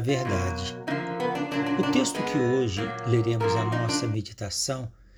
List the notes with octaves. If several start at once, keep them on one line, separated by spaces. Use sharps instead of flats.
F4
B2 F#3 A#3
D3 F3 A#3 D#4
B3
D4
A#2 F#3 A#3 D4
D4
D4
D3 G#3 B3
A#2 F#3 A#3
A#2 F3 A#3 A#4
F#4
D#4
D4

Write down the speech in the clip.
verdade. O texto que hoje leremos a nossa meditação